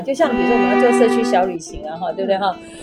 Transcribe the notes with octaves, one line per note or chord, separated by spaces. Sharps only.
B3 G4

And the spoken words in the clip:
就像比如说我们要做社区小旅行啊，哈，对不对哈？